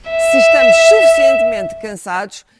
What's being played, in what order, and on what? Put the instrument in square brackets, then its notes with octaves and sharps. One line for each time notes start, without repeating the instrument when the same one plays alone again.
[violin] E5